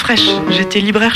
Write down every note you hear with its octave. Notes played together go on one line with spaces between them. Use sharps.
G#2
G3
D#3
F#3